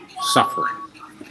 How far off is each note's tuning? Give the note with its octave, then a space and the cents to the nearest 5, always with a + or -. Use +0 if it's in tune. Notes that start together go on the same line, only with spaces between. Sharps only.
C#6 +25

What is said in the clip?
suffering.